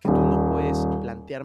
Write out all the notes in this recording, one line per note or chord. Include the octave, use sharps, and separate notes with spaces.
D#1 G3